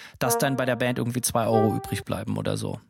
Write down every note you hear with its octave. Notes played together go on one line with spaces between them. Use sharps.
A#3
G4